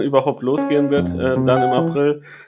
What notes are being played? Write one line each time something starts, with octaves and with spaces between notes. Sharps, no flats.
C#4
F2
C3
F#5
E3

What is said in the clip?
überhaupt losgehen wird, äh, dann im April.